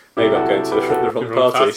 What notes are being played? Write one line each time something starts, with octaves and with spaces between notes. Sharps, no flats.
C3 F#3 E4 G4
F#4 A4
F#4 A4
G4 B4
F#4 A4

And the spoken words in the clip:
Maybe I'm going to the, the wrong The wrong parties.